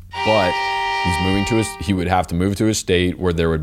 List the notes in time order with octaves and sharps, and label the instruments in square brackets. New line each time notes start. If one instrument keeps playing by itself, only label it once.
[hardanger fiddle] G4 A#5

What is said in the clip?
but he's moving to his, he would have to move to a state where there would